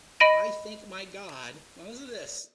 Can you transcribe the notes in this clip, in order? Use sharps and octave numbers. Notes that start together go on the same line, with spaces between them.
D#5 B5 A#6 D7 D#7